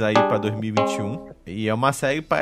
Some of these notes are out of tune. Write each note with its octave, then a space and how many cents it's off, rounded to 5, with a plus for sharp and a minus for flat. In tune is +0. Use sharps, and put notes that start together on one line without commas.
G3 +0 D4 +0 G#4 -10
G#3 -15 C4 +45